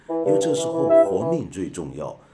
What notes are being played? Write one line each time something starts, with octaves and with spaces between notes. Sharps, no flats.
E3
G2
G2
E3
E3
G2 E4 E5
G2
E3